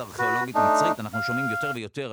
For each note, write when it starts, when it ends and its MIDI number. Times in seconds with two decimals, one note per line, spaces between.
0.19 0.44 66
0.19 0.44 71
0.55 0.92 57
0.55 0.92 62
0.55 0.92 63
1.14 1.72 77